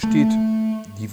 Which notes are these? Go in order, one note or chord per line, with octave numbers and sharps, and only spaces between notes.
A3